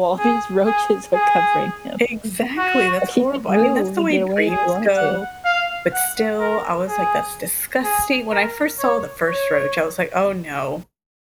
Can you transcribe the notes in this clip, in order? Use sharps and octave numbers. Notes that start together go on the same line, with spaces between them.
G#4
G#4
G#4
F#4
G#4
G#4
F#5
F5
F#5
A#4
G#4
G#4
A#4
C#5
C#5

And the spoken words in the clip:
while these roaches are covering him? Exactly. That's Like, horrible. I mean, that's the way get away if he dreams go. But still, I was like, that's disgusting. When I first saw the first roach, I was like, oh no.